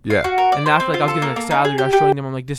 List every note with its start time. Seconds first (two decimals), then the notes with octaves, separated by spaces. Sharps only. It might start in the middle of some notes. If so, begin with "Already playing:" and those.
0.10 F5
0.24 F#4
0.38 A#4
0.52 D5
0.66 C5
0.80 C4
0.94 F4
1.08 A4
1.22 A#3
1.36 A#3
1.51 D#4
1.65 G#4
1.78 G4
1.93 G4